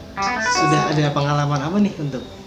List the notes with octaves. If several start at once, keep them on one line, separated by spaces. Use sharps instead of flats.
G3
B3
A3
B4
F#4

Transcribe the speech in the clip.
Sudah ada pengalaman apa nih untuk